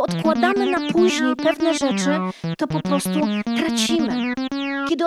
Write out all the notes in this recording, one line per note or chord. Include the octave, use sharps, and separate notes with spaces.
F3
E3
A3
A#3
B3
B3
C#4
D4
A3
D4
D#4
D4
D#4
D4
C#4
G3
F#3
E3
D#3
F#3
F#3
A3
G#3
A#3
A#3
A3
A#3
A#3
B3
A#3
B3
C4
C#4